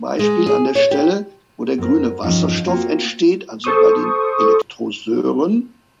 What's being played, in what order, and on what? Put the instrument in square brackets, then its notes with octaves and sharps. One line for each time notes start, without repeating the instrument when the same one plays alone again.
[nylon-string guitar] G#3
G#4
C#5
G4
F#2 C4 A#4
E2 G2 F3 C#4 D#4 F5
A#3 C4 F4 F#4
[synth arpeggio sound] A4 C5 C#6 D#6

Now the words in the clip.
Beispiel an der Stelle, wo der grüne Wasserstoff entsteht, also bei den Elektroseuren,